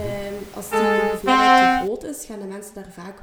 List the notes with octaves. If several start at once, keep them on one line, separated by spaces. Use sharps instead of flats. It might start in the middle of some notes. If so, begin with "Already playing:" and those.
G#3 A4
C4 F#5